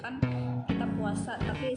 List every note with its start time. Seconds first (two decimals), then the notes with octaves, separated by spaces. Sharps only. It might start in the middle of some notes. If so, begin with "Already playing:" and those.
0.22 B2
0.69 G#1 F#3 A3 C#4
1.40 G1 E2 G2
1.54 D3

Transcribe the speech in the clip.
kan kita puasa tapi